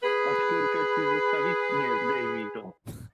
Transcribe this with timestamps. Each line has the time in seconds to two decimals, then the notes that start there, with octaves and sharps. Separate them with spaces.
0.03 G#4 B4